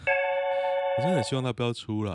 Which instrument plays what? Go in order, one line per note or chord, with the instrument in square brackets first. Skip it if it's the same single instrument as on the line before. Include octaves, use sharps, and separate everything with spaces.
[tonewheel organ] C#5 F#5 A5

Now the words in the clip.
我真的很希望他不要出来。